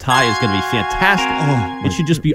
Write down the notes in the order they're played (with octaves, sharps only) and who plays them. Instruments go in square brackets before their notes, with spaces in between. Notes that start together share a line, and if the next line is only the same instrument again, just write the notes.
[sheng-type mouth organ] F#4 F5 [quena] G#5 [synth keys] C6 G#6
[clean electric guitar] C4 A#4 A#5